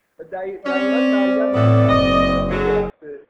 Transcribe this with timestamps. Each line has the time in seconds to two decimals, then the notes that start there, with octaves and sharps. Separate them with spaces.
0.65 C4 C#4 D5
1.53 A2 E3 B3 A4
1.89 F#1 D#5
2.49 D3 F#3 G#4